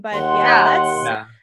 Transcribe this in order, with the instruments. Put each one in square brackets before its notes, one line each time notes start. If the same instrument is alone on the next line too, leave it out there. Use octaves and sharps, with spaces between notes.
[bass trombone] D#2 [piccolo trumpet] F#5 [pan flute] C6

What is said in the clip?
But yeah, Yeah. that's Yeah.